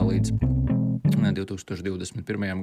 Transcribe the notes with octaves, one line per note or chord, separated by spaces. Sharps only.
G#1 A2 A3 C4
C2 C3 B3 C4
B2 E3 G#3 C4
D3 F#3 G#3